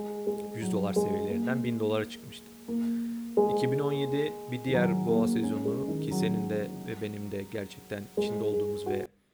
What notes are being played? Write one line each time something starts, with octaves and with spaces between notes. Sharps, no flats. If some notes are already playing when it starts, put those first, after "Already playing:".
Already playing: G#3
G#3
F#3
G#3
A#3
A#3
G#3
D#3
F#3
A#3
C#4
G#3
D#3
F#3
G#3
G#4
F#4